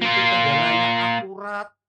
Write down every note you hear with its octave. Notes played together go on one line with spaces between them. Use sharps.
A#3 F4